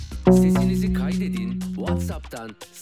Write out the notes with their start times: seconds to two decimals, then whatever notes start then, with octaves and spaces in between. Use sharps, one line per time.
0.27 B1 F#3
0.55 B1
1.87 F2